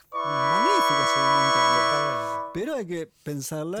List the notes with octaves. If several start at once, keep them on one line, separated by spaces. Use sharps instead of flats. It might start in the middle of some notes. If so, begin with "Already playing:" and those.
E4 B4 D5 C#6